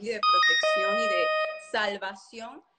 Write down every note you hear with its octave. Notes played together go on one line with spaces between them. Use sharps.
D#6
A#6
D#5